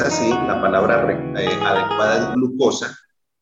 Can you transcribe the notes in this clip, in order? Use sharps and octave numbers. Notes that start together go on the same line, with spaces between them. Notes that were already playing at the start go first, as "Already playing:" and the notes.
Already playing: F#2 E3
D#4
D#2 D#3 F#4
D#2 C#3 E3
G#2 E3 G#4
G#4
A#4
G#4
C#2 C#3 E3 F#4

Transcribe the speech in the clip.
así, la palabra eh, adecuada es glucosa,